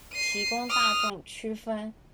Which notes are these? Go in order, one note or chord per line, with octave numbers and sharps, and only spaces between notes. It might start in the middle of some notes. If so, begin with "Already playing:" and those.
C7 D#7
D#6 F6